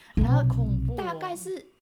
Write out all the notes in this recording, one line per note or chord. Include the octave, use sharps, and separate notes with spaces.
B1 C3